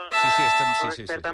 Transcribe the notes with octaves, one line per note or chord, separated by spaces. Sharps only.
E5 A5